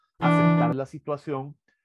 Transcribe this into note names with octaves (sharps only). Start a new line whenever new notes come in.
E3 D4